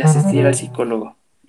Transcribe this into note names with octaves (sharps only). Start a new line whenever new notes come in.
D#3
D3
G3
B2